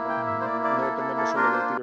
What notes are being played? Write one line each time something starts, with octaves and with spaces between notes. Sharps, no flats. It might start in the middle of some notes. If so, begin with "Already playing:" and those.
Already playing: A#3 E4
G5
E5
C5
D5
D5
A4
A4
A4
A#3 D4 F4 A#4
C5